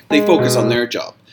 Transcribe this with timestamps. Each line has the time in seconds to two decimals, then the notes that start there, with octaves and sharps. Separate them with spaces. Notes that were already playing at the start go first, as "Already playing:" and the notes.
0.11 G#3
0.39 B2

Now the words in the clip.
they focus on their job.